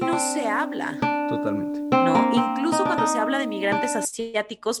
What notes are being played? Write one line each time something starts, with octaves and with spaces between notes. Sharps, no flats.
C4
D4
D4
C4
A#3
C4
D#4
D4
D#4
D4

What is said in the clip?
no se habla Totalmente. ¿No? Incluso cuando se habla de migrantes asiáticos,